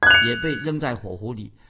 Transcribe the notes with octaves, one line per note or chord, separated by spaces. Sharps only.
F#6 G#6 C#7 F7